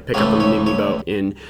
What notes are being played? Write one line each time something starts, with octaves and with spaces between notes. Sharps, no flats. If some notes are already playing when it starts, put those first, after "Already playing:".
C#2 C3 E3 A3 C#5
C#5
C#5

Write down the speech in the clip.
pick up an amiibo in